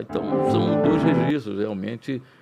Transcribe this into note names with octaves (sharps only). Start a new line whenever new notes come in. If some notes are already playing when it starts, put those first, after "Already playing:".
D2
D3 C4 G4
A2
A3 D4
C2
C3 E3